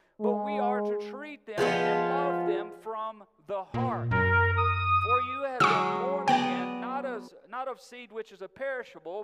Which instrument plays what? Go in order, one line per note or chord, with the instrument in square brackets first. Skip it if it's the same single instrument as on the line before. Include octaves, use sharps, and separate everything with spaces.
[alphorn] G#3
[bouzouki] F3 G#3 B3 F4
[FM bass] A#2
[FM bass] F#2 [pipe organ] A#4
[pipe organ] D#6
[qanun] F#3 G#3 [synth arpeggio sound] C#6 D#6 E6
[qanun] B3 D5 D#5 [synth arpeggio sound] G5